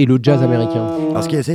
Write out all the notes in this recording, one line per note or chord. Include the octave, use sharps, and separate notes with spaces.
E3
D#3
E3